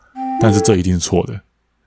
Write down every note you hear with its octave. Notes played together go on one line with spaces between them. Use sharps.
C4 G5
A4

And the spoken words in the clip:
但是这一定是错的。